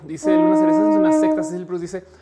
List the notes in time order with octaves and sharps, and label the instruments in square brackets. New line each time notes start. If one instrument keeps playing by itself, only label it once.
[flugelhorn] D#4